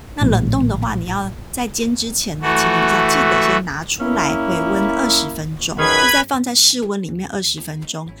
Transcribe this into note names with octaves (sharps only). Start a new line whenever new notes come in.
A#1 A2
E3 A3 F#4
A#3 C#4 E4
F#2 D#3 G#4 B4 B5 G#6